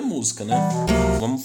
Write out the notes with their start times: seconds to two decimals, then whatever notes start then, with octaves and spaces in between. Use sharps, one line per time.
0.51 E3 G3 F#5
0.72 B2
0.87 C#2 C3 F3 F#3 A#3